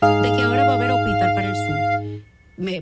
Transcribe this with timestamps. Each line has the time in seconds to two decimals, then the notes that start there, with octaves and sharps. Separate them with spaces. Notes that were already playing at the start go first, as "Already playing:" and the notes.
0.02 G#2 D#4 G#4 F5